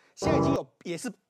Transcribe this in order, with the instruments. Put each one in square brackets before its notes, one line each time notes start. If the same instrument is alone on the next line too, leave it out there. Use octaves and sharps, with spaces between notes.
[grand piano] F#1 F#2 E3 G3